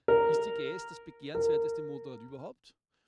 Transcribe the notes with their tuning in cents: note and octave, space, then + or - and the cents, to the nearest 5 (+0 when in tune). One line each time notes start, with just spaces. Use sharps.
A#4 -5
A#4 -20